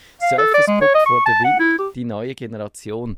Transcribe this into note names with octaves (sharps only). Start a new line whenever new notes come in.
F5
A4
D5
G#3
C#5
D#5
C#6
A5
F#5
E4
G4